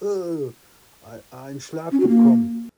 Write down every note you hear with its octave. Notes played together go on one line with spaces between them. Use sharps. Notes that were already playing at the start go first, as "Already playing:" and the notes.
C#4
F#4
A#3